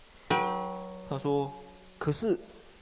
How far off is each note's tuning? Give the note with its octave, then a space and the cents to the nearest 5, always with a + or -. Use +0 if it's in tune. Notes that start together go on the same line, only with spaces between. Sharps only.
F#3 +0 B4 -40 G5 +5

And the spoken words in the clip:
他说：“可是，